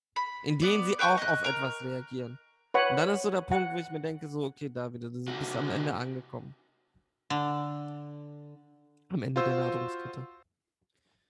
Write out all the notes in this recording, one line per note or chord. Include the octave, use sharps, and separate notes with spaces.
B5
B3 D5
B4 G5 C#6 G6
D#5 F#6
A#4 A#5
B4 C#5 F#5
F#5
C2 F#4
D3
F4 F#4 C5 E6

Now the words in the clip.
In denen sie auch auf etwas reagieren. Und dann ist so der Punkt, wo ich mir denke, so, okay, David, du bist am Ende angekommen. Am Ende der Nahrungskette.